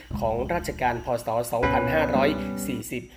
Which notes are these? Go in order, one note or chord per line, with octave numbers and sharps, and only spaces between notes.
E1 C#2 G#3
C#2 G#2 B2 B3 C#4 B4
G3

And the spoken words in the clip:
ของราชการพศ2540